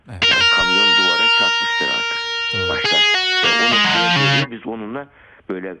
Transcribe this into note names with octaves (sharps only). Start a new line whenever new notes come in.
A#4
C5
A#4
G#4
F#4
A#3
G#3
F#3
F3
C#3